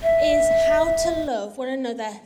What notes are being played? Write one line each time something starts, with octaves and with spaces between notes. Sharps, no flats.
E5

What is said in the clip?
is how to love one another